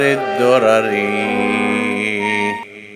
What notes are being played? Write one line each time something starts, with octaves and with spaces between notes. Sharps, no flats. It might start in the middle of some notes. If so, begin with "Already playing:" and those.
G4
G4
B3 D#4 C5
A#3 A#5